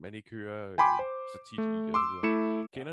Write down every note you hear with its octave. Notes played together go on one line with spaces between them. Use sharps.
G5 G#5 B5 C6 D6
C5
A3
C6 D6 E6
A3 E4 C#7 E7